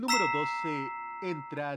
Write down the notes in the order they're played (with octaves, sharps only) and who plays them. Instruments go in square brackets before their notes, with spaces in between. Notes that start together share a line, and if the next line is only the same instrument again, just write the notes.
[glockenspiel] A#5 E6 B6 C7 E7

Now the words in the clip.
número 12 entra